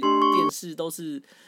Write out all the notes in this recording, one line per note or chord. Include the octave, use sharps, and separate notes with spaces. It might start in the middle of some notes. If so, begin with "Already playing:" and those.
A3 D4 G4 C6
C#6
C#6